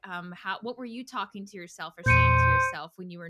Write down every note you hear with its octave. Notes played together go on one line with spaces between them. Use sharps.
E2 A#2 C5 G6 C#7 D#7